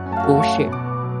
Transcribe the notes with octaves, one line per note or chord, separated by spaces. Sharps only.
F#4 A4 F5